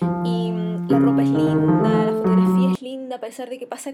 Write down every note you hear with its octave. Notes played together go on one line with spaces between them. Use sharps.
F3
C#3
D#3
D#3
D#3
F3
A3
F#3
F#3